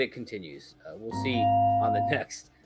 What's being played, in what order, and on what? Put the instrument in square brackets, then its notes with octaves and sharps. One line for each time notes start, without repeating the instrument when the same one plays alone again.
[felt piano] G#1 A#5
[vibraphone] F5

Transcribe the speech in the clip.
it continues. Uh, we'll see on the next